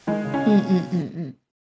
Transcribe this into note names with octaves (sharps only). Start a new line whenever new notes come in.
D#3 G#3
C#3
C#4
B2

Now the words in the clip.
嗯嗯嗯嗯，